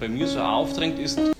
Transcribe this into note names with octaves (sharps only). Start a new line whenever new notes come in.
C#4
D#4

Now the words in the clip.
bei mir so aufdrängt, ist,